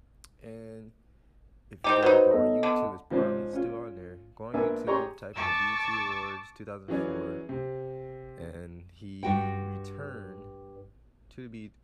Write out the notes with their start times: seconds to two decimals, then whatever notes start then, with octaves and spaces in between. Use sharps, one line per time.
1.84 C4 D#4 G4
2.03 F#3 D#4 F#4 B4 C5
2.31 B3 A4 D#5
2.63 D3
3.10 G#2 F3 C#4 C5 D5
3.53 C#4 F4
4.53 A#1 B3 D4 A#4 E5 G#5
4.87 G4 G#4 C#5 A#5 C6 C#6
5.35 A5 C#6 D6 E6
6.88 E3 F#3 C#4 G#4 D5
7.49 C3
9.23 G2 F#4 G5